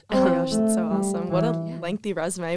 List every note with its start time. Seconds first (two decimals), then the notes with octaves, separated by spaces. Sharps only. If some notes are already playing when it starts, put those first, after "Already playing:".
0.12 C4
0.51 A3
0.90 G3
1.30 E3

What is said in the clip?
Oh my gosh, that's so awesome. What a yeah. lengthy resume.